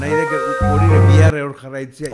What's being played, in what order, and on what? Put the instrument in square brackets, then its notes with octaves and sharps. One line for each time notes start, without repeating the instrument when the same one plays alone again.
[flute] A#4
[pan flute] C5 [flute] D#6
[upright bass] G2 [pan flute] F#5
[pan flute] G#5
[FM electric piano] F3 A#4 C#6 [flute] G4 [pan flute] C5